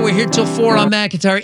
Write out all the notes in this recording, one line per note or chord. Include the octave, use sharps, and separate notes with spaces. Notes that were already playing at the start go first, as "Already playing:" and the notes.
Already playing: C3 E3 G3
C4
C3 E3 G3 D4
D3 F3 G#3 C#4